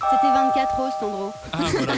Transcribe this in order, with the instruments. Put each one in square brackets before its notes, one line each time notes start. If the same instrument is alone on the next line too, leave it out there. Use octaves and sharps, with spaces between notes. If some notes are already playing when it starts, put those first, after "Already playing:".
[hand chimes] D#5 G5 D6 E6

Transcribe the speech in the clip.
C'était 24 roses, Sandro. Ah voilà.